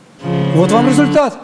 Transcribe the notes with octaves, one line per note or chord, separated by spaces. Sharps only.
C#3 F3
D3 F#3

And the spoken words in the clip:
Вот вам результат.